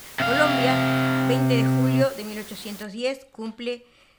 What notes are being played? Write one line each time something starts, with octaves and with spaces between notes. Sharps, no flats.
C3 F5